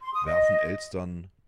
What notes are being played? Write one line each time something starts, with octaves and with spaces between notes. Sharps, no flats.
C6
D#6
D#5